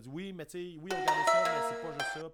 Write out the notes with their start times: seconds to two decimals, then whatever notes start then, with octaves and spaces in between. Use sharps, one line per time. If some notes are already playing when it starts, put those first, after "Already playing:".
0.90 F#4
1.08 A#5
1.27 E5
1.45 A#3
2.00 G5